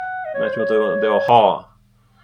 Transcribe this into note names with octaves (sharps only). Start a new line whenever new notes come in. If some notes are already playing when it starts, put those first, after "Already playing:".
Already playing: F#5
D#5
C#5
C5
C#5